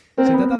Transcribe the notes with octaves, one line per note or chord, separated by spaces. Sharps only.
A#3 C4 A#4
B3 B4